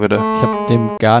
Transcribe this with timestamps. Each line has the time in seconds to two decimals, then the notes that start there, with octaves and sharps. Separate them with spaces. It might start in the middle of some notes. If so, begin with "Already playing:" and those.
0.16 A3
0.52 G#3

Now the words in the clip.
würde. Ich habe dem gar